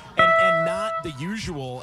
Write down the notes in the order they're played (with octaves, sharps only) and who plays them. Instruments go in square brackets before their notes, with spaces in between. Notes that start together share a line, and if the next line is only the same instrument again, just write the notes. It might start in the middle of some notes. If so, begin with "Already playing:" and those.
[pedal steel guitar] E5